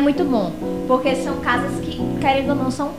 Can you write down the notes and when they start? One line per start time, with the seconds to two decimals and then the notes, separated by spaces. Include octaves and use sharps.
0.15 F#3 C#4 E4 B4
0.37 D#3
0.61 F#3 C#4 E4 B4
0.83 D#3
1.06 F#3 C#4 E4 B4
1.30 E2
1.52 B2 F#3 C#4 E4
1.75 E2
1.98 B2 F#3 C#4 E4
2.21 E2
2.44 B2 F#3 C#4 E4